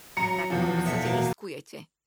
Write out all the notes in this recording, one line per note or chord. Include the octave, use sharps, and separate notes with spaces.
F#3 A#5 C#7
E2 F3
B1 C#5 E5
B2 A#3